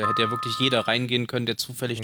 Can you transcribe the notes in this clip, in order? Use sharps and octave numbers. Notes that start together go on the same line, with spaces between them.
C6 D#6 E6 A6